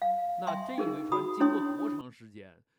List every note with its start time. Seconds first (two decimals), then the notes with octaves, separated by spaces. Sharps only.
0.02 F5
0.47 E5 G#5 C6
0.78 D#4 G#4 A#4
1.12 F#4 B5 D#6
1.40 D4 E4 C#5 G#5 C6 D#6